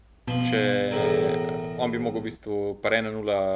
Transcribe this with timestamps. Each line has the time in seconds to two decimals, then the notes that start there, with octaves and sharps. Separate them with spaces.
0.28 B2 F3 C6
0.91 E2 A2 A#4